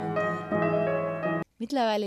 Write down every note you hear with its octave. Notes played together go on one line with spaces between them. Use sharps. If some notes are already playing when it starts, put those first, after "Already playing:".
Already playing: G#2 E3 F#5
D#5
G#2 E3 D#5
E5
D#5
C#5
E3 D#5